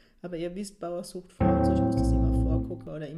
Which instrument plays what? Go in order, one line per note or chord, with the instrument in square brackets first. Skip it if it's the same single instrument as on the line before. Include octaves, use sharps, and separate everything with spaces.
[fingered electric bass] D#2 D#3 F#3 [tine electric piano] A2 C4
[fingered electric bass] A#1